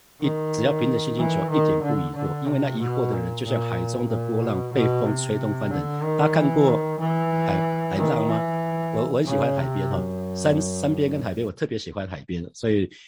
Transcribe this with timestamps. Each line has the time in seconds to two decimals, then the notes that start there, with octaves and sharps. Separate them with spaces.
0.21 D#3
1.18 E3
1.51 D#3
1.83 D3
2.15 D3
2.47 C3
2.80 B2
3.12 A#2
3.44 A#2
4.08 A#2
4.42 B2
4.73 B2
5.06 C3
5.71 D3
6.03 D#3
6.35 E3
6.68 D#3
7.00 E3
7.96 D#3
8.29 E3
9.26 C#3
9.58 C3
9.91 F#2